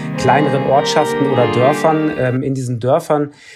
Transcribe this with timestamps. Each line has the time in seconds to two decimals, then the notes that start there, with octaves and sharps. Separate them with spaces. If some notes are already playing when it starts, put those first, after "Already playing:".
Already playing: C3 D#3 G3 A#3
0.15 G#4 C5
0.74 G4 A#4
1.04 D3 G3 A#3
1.33 F4 G#4
1.62 G4
1.92 G4